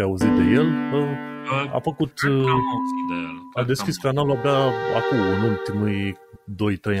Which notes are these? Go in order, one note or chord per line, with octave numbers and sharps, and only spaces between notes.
D3 B3
C4 B5
G4 A#4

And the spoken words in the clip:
ai auzit de el, a făcut... de el. A deschis canalul abia acum, în ultimii 2-3